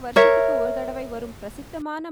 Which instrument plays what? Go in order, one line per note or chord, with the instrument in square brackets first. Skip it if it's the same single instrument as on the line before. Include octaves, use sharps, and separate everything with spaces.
[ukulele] A#4 C#5 E5